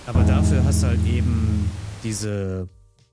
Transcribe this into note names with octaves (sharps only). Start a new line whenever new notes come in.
E2 G#2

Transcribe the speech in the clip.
aber dafür hast du halt eben diese,